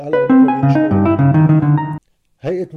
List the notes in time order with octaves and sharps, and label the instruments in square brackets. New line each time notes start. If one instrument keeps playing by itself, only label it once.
[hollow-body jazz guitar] B4
C4
G#5
C#3
D#4
G2
E4
C#3
D#3
D#3
D3
A#5